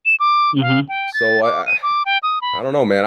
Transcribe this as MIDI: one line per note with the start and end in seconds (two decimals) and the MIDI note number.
0.06 0.16 100
0.20 0.51 86
0.61 0.80 77
0.89 1.12 79
1.14 1.40 93
1.43 1.61 86
1.66 1.76 99
1.83 2.03 86
2.06 2.18 79
2.23 2.39 87
2.42 2.58 83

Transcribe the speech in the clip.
Mm-hmm. So I, I don't know, man.